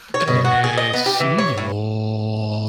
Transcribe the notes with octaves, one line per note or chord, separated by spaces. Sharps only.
C#5
B2
F#4
G#4
D#5
B3
G4
E3
C#5
A2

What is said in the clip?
Eh, sí, yo